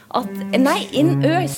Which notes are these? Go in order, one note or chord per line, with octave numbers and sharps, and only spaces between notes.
G3
C#3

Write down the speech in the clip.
at nei, inn, ø,